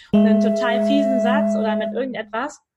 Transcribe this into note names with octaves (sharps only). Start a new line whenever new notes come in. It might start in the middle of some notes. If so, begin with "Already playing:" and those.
G#3 E5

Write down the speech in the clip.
einem total fiesen Satz oder mit irgendetwas